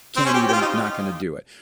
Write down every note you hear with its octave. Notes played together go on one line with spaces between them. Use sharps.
C4
C#4
G4
G4
F4
D#4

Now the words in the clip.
Can't eat them, not going to do it.